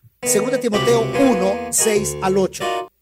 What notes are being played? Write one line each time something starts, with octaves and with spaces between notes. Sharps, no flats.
D#3 B3
C#2 C3 F#4 G4 B5 D6
E2 A#3 B3 G#5 C6
F#4 G#4 A#4 D#5
D2
D#4 F4 F#4 A#4 D5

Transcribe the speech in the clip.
2 Timoteo 1, 6 al 8.